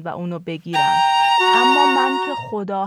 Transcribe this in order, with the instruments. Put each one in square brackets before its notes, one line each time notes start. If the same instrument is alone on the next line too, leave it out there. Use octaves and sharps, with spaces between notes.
[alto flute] G5 [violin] A#5
[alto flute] F#4